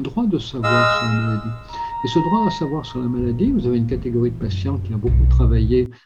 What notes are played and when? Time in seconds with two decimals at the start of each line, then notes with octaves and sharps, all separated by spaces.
0.64 G#3 D#5 F5 E6
1.72 A#5
3.18 G2
3.47 A#3
3.92 E3
4.42 F#2
5.07 B1 G2
5.67 C#3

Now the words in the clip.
droit de savoir sur la maladie. Et ce droit à savoir sur la maladie, vous avez une catégorie de patients qui a beaucoup travaillé